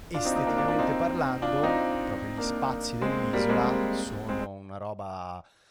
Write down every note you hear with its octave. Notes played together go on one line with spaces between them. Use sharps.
D4 F4
C4 D#4
C4 D#4
A#3 D4
D4 F4
D4 F4
C4 D#4
D4 F4
C4 D#4
A#3 D4
G#3 C4
G3 A#3
G#3 C4
G#3 C4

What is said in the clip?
Esteticamente parlando, proprio gli spazi dell'isola sono una roba